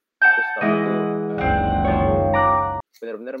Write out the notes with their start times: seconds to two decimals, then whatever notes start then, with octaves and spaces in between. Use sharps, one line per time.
0.22 F#5 A5 G6
0.61 E3 G#3 E4 D#5 F#5
1.38 F#1 C#2 D#3 C4 F#5
1.84 F3 C#5
2.33 A#5 D6 F#6